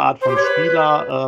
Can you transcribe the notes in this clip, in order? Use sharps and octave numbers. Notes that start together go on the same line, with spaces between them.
C5
G4
C#5
B4